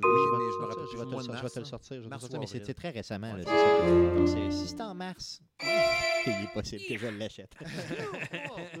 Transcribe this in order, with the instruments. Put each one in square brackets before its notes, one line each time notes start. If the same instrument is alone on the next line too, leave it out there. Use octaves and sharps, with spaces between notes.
[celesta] F#4 A#4 C6 D#6 D#7
[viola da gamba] E4 G#4 D5
F2 F3
D4
[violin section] F4 E5 D7